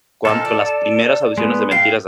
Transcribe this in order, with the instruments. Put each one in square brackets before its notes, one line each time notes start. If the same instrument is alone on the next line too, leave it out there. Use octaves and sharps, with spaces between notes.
[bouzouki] A#2 F3 D#4 [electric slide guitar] A4
[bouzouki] D5
[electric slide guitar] G#3 B3
[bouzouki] A2 G5 [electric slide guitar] F5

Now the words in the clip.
con, con las primeras audiciones de mentiras